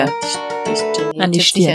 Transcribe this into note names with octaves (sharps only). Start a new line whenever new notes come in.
A#4
D4
F#4
A#4
A3
B4
E4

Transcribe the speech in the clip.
Genau, die, die Jenny An die Stirn.